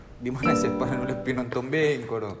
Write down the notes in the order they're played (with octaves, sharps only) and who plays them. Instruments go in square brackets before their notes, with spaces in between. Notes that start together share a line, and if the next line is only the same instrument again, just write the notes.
[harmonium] G3 [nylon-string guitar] A#3 [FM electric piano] D4 B4 [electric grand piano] E6 D7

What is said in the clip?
Di mana saya pernah nulis pinonton bengko dong.